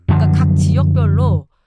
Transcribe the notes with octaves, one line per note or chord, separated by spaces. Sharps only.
F#2 D3 F3 F#3